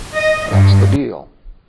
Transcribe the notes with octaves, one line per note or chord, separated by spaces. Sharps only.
D#5
G2